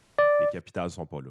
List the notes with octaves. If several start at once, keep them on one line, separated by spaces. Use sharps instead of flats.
D5